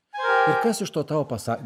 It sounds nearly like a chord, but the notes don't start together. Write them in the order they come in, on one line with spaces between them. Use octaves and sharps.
G#5 C5 A#4 G4